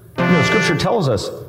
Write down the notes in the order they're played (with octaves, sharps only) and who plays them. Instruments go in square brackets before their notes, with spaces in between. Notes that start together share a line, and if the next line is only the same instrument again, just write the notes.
[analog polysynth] C3 F3 [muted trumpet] D4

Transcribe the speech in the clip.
You know, Scripture tells us